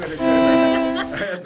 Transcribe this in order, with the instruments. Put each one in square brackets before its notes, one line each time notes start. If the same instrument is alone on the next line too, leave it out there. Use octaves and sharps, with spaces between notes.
[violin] C4 E4